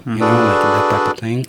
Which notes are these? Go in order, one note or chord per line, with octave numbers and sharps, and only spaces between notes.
D4 F#4 G#4 A4 B4 D5